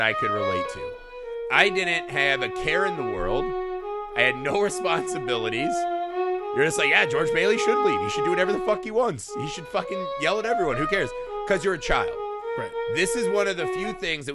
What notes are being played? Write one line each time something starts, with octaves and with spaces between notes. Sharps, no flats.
D#5
C#5
B4
B4
A#4
F#4
F4
F#4
G#4
F#4
F#4
G#4
G#4
G#4
F#4
F4
F#4
G#4
G#4
A#4
G#4
G#4
F#4
G#4
B4
C#5
F5
D#5
B4
G#4
B4
A#4
G#4
A#4
A#4
A#4
F#4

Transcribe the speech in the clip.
I could relate to. I didn't have a care in the world. I had no responsibilities. You're just like, yeah, George Bailey should leave. He should do whatever the fuck he wants. He should fucking yell at everyone. Who cares? Because you're a child. Right. This is one of the few things that